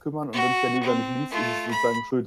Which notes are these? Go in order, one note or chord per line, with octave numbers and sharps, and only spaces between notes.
F#4
C4
A3 F4
B5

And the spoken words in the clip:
kümmern und wenn es der Leser nicht liest, ist es sozusagen Schuld